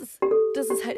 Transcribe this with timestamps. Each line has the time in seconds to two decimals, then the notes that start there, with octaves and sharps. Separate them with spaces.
0.22 G4
0.31 A4
0.70 G4